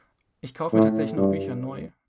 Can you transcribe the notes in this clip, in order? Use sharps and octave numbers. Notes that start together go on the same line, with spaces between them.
A2
G2